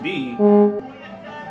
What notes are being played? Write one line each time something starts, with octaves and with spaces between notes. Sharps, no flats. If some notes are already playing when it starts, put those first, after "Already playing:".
G#3